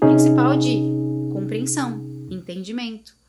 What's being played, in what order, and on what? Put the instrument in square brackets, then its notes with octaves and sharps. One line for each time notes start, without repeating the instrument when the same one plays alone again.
[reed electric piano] C3 C#4 D#4 G#4